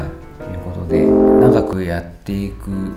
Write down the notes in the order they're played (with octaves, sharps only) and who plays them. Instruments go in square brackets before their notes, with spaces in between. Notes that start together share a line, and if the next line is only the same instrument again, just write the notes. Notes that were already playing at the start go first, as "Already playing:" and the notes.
[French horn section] A3 C4 D#4 G4